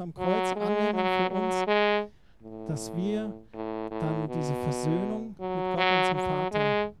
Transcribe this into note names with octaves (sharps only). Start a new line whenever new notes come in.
F#3
G#3
F#3
F#3
G#3
A2
A2
A2
B2
F#3
F#3
F#3
G#3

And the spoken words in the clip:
am Kreuz annehmen für uns, dass wir dann diese Versöhnung mit Gott, unserem Vater,